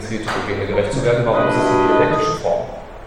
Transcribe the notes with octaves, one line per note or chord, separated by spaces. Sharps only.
F#3 C#5 A#5
C#3
G2 B4 D#5
F#4 E5
D#3 A4 D#6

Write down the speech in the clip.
Heterogene gerecht zu werden? Warum ist es eine dialektische Form